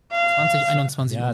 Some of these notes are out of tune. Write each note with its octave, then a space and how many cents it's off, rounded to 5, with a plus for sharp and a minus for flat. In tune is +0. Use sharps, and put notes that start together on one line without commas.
F5 -25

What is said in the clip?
20, 21 ja, Uhr.